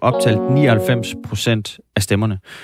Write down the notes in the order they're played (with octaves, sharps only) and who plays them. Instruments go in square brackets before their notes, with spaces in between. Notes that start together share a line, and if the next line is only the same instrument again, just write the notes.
[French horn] F#3 [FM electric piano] A#3 C#4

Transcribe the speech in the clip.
optalt 99 procent af stemmerne.